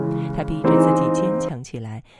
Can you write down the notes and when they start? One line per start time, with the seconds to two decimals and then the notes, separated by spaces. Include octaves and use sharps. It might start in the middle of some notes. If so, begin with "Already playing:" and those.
Already playing: C#3 E3 G#3
0.64 E3 C4 D#4 G#4